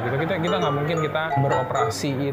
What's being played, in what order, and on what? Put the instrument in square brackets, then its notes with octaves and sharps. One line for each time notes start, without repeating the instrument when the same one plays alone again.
[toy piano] A4 C#5 C6 E6
G#4 C6 D6
B4 D#6
F5 G#5
D4 F4 B4 C5 A5 E6
A4 F5 D#6 E6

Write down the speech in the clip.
Gitu kita kita nggak mungkin kita beroperasi